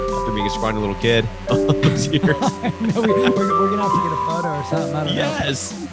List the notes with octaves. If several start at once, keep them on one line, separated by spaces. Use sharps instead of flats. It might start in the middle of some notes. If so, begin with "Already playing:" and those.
Already playing: G4 C5 D6
B5
A5
D4 G4 D5
B5
G4 B4 D5 C6
E6
D6
B5
C6
B5
G5
E4 B4 D5 E5